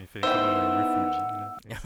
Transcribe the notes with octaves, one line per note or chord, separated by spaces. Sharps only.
D#3 B3 E4 C5 F#5 G5 E6